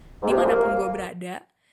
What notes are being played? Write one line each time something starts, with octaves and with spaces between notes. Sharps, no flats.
G#2
C3
F3
F#2
A#3